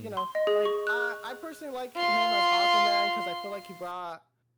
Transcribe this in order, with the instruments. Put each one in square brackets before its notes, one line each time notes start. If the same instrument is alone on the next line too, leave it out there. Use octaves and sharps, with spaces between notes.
[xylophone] C6
D#5
G#4
C#6
F#6
[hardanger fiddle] F4 C6